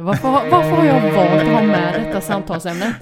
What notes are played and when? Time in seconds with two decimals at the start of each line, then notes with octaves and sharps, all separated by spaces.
0.19 D#3 D#4